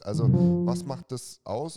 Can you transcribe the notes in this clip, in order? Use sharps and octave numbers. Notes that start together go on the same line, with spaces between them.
D#3
C3
F#2
F3